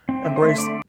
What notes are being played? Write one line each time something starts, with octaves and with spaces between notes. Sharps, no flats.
C4
D3 E5
C5
A3 E5
D3 D5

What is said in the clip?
embrace